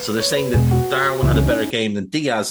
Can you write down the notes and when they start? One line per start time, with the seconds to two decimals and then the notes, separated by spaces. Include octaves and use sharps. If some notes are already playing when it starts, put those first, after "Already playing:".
Already playing: B4
0.20 C#5
0.37 B4
0.54 E2 G#4
0.57 B2 G#3
0.71 F#4
1.22 C#2 C#3 E3 E4
1.34 C#4
1.45 D#4